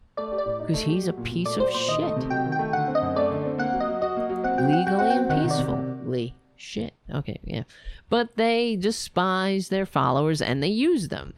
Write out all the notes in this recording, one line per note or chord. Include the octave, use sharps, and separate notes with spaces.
A3 D5
G4
D5
A2
D#4
A3
G4
F#3
A#2
A#2
A3 D5
F#3 C5
A#2 C5
D#3 D#5
A3
C3
F#3 G5
D#3
G5
A3
D3 F#5
C4
D#5
F#2
A3 D5
D3
C4
A#3 F#5
F#3
D#5
F#3
F#4 D#5
A#3
F#3
C4 F#5
F#3 G5
F#3 F#5
F#4 G5
C4 F#5
G5
F#3
D#3 F#5
C3
D5
C3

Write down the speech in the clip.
because he's a piece of shit. Legally and peacefully. Shit. Okay, yeah. But they despise their followers and they use them.